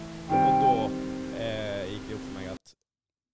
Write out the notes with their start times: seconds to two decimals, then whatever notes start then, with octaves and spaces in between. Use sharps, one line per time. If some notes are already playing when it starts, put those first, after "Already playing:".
Already playing: E3 A3 E4
0.29 D#3 G3 C4 G5